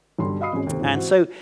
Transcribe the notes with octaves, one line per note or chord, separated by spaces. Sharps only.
B1 G2 D3 G3 C6
F#4 D#5 F5 B5 D#6 C7
G#1 F#2 C#4 G#4
D#2 C3 A4 C5
G#2 D3 F3
E3 C4 F#4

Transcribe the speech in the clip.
And so,